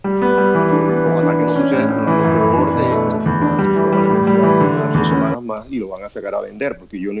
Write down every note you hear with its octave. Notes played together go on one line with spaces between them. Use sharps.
G3
B3
G3
E3
D4
B3
E3
D4
D4
C#4
A2
A2
E3
F#2
E3
D4
B2
A3
A3
E2
D4
G3
E3
G3
A2
G3
E3
D3
A3
E2
C#4